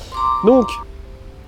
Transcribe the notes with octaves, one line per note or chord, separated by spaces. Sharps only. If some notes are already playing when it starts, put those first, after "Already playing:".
A#5 C6 D6